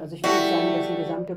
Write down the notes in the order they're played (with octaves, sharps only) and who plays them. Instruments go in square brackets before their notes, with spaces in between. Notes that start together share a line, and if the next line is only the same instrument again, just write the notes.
[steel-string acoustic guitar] G3 [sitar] A3 F#4 [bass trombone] E4